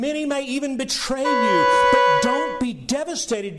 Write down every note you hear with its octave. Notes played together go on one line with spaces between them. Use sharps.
B4 C#5